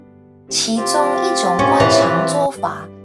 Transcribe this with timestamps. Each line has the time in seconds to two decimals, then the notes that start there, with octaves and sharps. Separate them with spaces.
0.77 C4 F4 G4
1.59 C#4
1.80 E3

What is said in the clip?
其中一种惯常做法